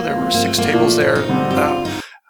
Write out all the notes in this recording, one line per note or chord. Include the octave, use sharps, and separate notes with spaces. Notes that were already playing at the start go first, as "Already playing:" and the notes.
Already playing: A#3
F3 C4 F4
A#3
A3
A#3
A#2 F3 A3
C4
D#4
D3 G3 C4
G4
F4
D#4